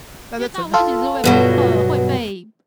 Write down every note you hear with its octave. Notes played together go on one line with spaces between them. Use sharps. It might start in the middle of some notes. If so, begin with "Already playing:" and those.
F4 A4
G2 B2 F#3